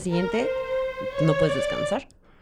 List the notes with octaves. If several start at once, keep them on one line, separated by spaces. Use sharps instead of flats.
A#4
C5
C#5
D5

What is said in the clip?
siguiente. No puedes descansar.